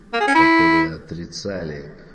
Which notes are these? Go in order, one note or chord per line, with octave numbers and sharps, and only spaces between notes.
A#3
G#4
C#4
E4